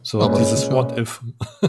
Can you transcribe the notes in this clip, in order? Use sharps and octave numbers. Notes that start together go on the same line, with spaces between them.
A#2 G#3 C#4 B4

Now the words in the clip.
so Aber dieses ja- What If.